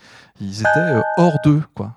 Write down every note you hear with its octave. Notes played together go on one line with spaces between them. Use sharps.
D#5 G#5 A5 F#6 G6